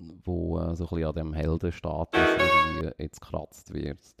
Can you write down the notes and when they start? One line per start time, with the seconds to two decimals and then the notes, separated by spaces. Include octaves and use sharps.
2.14 E2 D#3 A3 C#4 E4 F#4
2.39 C#5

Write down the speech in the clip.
wo äh, so ein bisschen an dem Heldenstatus irgendwie äh, jetzt gekratzt wird.